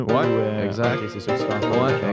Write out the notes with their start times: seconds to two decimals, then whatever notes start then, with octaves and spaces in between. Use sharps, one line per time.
0.09 D#3 G3
0.23 G3 C4
0.83 F3 A#3
1.28 G3 C4
1.39 A#3 D#4
1.51 C4 F4
1.62 A#3 D#4
1.73 F3 A#3
1.88 D#3 G3